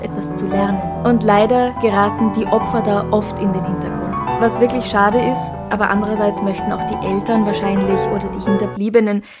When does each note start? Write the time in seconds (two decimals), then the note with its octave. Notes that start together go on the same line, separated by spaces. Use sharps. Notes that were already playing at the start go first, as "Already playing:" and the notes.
Already playing: E2
0.09 D3
0.30 F#3
0.51 E1 D5 F#5
0.72 E1 E5 G5
0.93 E2
1.14 B2
1.35 A1 G5 B5
1.55 A1 G5 B5
1.76 G2 G5 B5
1.91 A5 C#6
1.98 D3
2.04 A5 C#6
2.18 G3 G5 B5
2.39 F#1
2.46 F#5 A5
2.54 C#6
2.60 E2 G5 B5
2.81 B2
3.02 E1
3.23 E1
3.44 E2
3.64 D3
3.86 C#2
4.07 C#2
4.13 C#6
4.20 B5
4.27 B2 F#5 A5
4.48 G3
4.55 E5 G5
4.69 F#1
4.91 F#1
5.11 E2 F#5 A5
5.32 C#3
5.53 G3
5.74 F#1
5.95 F#2 G5 B5
6.16 E3 F#5 A5
6.36 F#3 G5 B5
6.58 E1 F#5 A5
6.79 D2 F#5 A5
6.93 G5 B5
7.00 D3
7.06 G5 B5
7.21 E3
7.28 A5
7.34 G5 B5
7.41 E1
7.48 A4 C#5
7.62 D2 A4 C#5
7.76 G4 B4
7.84 C#3
7.90 F#4 A4
8.05 B1
8.25 B1
8.45 B2 A4 C#5